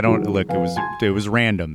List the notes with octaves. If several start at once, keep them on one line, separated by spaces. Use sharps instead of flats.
G#2 D#3 E3 F#3
F2 B4 F5 G#5
G#5 A5 C6 G#6